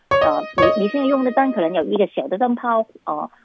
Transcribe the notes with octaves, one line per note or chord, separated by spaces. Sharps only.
C#5
D#5
C#5
D#5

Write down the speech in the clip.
呃，你你现在用的灯可能有一个小的灯泡呃。